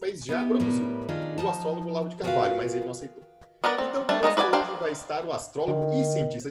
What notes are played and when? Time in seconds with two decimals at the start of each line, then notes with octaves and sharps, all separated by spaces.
0.29 B3 D#4 E4 F#4 G4
0.60 A2 G3 A#4 B4
1.09 D#3 D4 D#4 F4 G#4
1.38 F3 D#4 A5
2.23 F4 F#4 G#4 A#4 B4 F5
3.64 B3 A#4 B4 D5
3.78 C4
4.09 G3 A3 D4 A5
4.23 G#3 D#4 A#4 D#5
4.37 F#4 B4 D5 D#5 G#5
4.53 D4 C5 F5 G5
5.68 D3 D#3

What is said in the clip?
país já produziu, o astrólogo Olavo de Carvalho, mas ele não aceitou. Então, conosco hoje vai estar o astrólogo e cientista